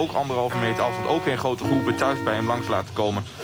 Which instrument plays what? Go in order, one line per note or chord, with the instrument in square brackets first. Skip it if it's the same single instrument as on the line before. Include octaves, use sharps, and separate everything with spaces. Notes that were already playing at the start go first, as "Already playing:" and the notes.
[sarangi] F#3
[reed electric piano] C#4 E4 [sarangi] A#4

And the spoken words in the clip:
Ook anderhalve meter afstand, ook geen grote groepen thuis bij hem langs laten komen.